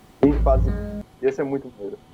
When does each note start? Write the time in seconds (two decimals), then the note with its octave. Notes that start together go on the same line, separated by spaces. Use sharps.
0.24 A1
0.39 A1
0.54 F#2
0.68 G#3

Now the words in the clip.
em fase. Ia ser muito maneiro.